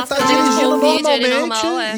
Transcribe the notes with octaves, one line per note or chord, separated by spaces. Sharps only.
C4 A4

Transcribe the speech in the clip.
máscara de dirigindo Covid, ele normalmente normal, é.